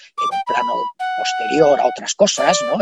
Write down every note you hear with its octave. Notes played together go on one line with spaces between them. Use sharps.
D6
G5
B5
F#5
D5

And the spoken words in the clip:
en un plano posterior a otras cosas, ¿no?